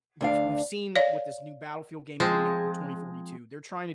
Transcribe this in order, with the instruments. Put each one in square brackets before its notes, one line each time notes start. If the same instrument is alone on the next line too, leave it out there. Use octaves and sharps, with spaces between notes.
[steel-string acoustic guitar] D2 D4 F5
[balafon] C#5 D5 F5
[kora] F3 C4 [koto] G#3